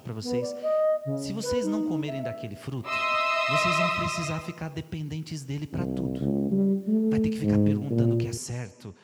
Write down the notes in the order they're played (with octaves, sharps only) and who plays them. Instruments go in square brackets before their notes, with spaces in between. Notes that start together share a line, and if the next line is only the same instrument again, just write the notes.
[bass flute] B3
D5
D#5
C#3
B4
D#4
E5
E5
[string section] D#5 E5 C6 D#6 E6
[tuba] C2
C#2
G3
A3
G#2
A#2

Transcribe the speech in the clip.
para vocês. Se vocês não comerem daquele fruto, vocês vão precisar ficar dependentes dele para tudo vai ter que ficar perguntando o que é certo,